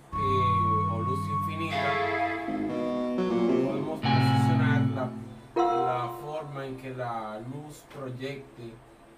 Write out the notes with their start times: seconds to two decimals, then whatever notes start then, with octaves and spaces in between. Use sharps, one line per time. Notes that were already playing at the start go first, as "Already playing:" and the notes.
0.13 G2 D#3 C#6
1.71 E4 G#4 A4 F5
2.47 G#1
2.68 B2
3.18 F#3
3.30 A#2
3.49 C3
3.67 G#1
4.03 A2 C3 F#4 G#5
5.56 F4 A#4 F5 F#5 C6 E6